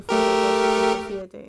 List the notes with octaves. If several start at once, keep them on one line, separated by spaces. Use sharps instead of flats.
A3 G4 A#4